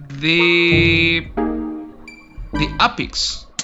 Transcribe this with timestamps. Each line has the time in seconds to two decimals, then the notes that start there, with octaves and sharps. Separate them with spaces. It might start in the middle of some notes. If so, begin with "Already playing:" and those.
0.39 A#4 A#5 C#6 D#6
0.72 F#2 C3 D#3
1.37 A#3 D#4 G4 G#4
2.08 D7
2.53 G#1 D4 B5 G6 D7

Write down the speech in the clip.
de de Apex.